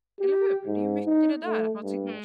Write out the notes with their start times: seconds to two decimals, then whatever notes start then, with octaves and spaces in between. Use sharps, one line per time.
0.19 G4
0.67 G#2
1.05 D#4
1.45 A3
1.83 G2